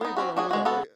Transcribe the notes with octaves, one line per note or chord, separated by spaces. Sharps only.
B3 D#4
C4 C#4 F#4
D4 F#4 G#4
G#3 F#4
B3 F#4 A4